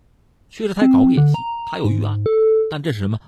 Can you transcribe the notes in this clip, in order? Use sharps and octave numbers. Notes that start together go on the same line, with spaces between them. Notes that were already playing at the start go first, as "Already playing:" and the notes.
C4
D3
A#5
G#2
A4